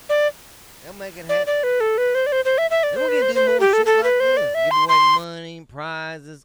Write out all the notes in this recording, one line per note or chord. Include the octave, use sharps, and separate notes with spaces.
D5
D5
D5
B4
A4
B4
C5
D5
C5
C5
E5
E5
D5
C5
B4
C5
C5
B4
G4
A4
A4
B4
C5
D5
E5
C6
C6